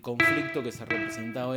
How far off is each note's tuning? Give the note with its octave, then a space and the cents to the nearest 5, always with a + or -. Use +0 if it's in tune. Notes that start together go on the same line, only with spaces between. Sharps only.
E4 +0
E4 -15